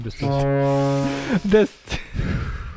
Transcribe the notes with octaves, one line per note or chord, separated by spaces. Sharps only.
C#3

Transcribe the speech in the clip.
biztos. de ezt,